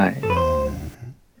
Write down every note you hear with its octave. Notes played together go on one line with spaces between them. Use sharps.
A4
B4
C5